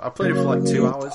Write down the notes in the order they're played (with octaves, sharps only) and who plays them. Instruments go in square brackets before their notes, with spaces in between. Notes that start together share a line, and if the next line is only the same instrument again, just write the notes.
[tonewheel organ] C#3 F#3 A#3 C#5